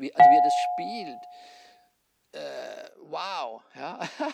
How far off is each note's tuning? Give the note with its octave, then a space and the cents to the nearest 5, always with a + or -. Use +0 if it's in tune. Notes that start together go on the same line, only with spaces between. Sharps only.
F5 +45 G#5 +0